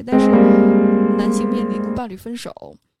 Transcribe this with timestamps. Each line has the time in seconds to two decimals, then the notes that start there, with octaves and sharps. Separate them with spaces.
0.12 G#3 C4
0.33 G3 A#3